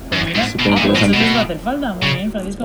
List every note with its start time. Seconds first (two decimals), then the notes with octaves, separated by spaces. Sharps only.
0.13 F#2
0.35 G#2
0.60 B2
0.77 A#2
0.96 B2
1.14 B2
2.02 C#3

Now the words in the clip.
pues mira. Súper Ah, pues les va a hacer falta. Muy bien, Francisco,